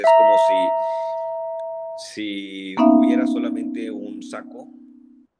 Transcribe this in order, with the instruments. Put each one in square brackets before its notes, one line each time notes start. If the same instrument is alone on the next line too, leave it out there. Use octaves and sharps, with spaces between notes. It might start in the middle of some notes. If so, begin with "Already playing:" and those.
[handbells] E5 A#5
[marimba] A#3 B3 C#4 D#4 E5 F5